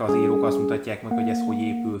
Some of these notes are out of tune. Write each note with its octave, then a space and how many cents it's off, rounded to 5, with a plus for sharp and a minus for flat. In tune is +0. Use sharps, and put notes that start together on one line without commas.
G3 +0 C#4 +25 G#4 +0
A#3 +0 F#5 -25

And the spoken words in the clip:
az írók azt mutatják meg, hogy ez hogy épül